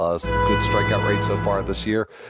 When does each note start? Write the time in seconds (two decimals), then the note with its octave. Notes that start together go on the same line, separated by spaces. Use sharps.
0.23 A#1 G#2 E3 B4